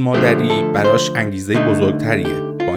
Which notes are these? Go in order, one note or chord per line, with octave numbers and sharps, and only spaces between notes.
D3 F3 A3 G4
A4
C5
D3 A3 D#4
G4
F4